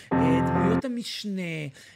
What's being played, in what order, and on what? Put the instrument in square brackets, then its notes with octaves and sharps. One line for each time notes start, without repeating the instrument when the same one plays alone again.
[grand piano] F2 C3 F3
C3 F3